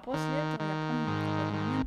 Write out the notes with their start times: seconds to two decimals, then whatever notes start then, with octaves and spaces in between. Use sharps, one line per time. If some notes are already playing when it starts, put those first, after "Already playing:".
0.14 D#3
0.60 D#3
1.07 G#2
1.53 D#3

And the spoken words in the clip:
после этого я помню какой-то момент